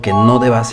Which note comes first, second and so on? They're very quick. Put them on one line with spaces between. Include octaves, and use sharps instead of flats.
E5 G#5 C#6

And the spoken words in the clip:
que no debas